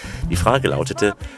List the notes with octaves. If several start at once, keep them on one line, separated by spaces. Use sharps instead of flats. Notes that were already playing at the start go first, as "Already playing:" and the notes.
G2
C3
E3
F2
C3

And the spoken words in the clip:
Die Frage lautete,